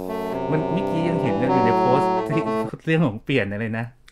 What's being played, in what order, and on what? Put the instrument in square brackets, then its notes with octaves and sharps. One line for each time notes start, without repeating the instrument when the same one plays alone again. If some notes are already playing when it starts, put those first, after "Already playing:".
Already playing: [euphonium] F#2
[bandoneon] A3
C3
[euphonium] G2
[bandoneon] E3
F#3
[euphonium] A2
[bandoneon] A3
A3
A3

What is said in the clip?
วันเมื่อกี้ยังเห็นอยู่ในโพสต์ที่เรื่องของเปลี่ยนอะไรนะ